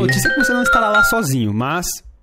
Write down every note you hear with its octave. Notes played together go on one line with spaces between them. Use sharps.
G5 A#6
G6
C5
F#6
C5
F6
E5 E6
G5 F6